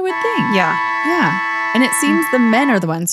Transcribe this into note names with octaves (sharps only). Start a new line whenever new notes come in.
E4 A5 B5 C#6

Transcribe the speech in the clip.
would think. Yeah. Yeah. And it seems the men are the ones